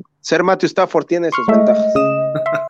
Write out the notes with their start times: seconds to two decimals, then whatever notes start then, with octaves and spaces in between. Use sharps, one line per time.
1.32 C6 C#6 F6
1.48 G#3 A3 D#5 E5
1.95 C#3 D#6 E7
2.46 E5 C6